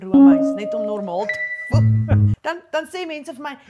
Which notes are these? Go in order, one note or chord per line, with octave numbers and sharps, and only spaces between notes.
C#4
D#5
B6
A2
G#2